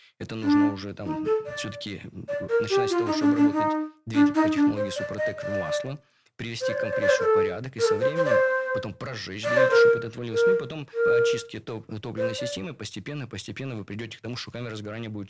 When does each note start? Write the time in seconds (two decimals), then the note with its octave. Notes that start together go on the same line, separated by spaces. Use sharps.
0.43 D4
1.05 D#4
1.25 A4
1.46 D5
2.28 D5
2.49 A#4
2.70 G4
2.90 F4
3.06 D#4
3.21 D4
3.37 D4
3.52 D#4
4.14 D4
4.35 D#4
4.55 D4
4.76 C5
4.96 D5
5.18 D#5
5.38 D5
6.61 C5
6.69 D5
6.77 C5
6.85 D5
6.93 C5
7.01 D5
7.09 C5
7.19 A#4
7.23 A4
7.79 A#4
7.85 A4
8.01 C5
8.16 C5
8.25 D5
8.31 C5
9.45 D5
9.57 C5
9.71 A#4
10.32 A#4
10.94 A#4
12.17 C5
12.38 D5